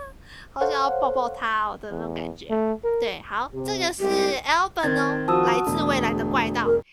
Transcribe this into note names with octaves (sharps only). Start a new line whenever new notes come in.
A4 C5 C#5 F5 F#5
E2
A3
A#4
C3
C2 G#3 G4
D#3 C4 G#6 A6
F3 F#4 A5 D#6 E6
E1 D2 G#4
A#4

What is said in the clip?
好想要抱抱他哦的那种感觉，对，好，这个是 Albert 哦，来自未来的怪盗。